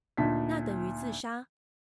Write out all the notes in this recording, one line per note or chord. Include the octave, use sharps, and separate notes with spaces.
D2 A#2 D4 D#4 A5 B6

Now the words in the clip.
那等于自杀。